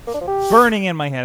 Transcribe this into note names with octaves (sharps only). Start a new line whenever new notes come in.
A#3
D4
F3
G4